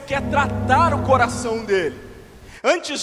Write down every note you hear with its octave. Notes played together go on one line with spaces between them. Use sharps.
G1 C#2 A2 G#3 A#3 B3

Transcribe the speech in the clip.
quer tratar o coração dele. Antes